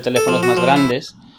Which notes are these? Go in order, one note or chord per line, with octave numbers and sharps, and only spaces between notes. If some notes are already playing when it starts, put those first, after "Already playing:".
A4
F3
F#4
F3
E4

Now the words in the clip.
teléfonos más grandes,